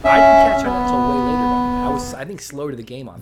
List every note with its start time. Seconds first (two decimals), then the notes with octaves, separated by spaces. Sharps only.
0.04 C#4 E5
0.65 B3